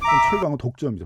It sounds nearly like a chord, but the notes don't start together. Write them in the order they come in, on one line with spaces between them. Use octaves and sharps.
D6 A#5 E5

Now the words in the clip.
그럼 철강은 독점이죠.